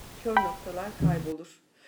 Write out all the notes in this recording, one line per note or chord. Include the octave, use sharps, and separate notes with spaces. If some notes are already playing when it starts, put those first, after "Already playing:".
G5 B5
D2 C#3 E3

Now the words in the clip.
kör noktalar kaybolur.